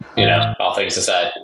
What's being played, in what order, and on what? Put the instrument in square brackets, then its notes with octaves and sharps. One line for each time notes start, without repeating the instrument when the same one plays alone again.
[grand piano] A1 A2 E3 F5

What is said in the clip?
You know, all things aside.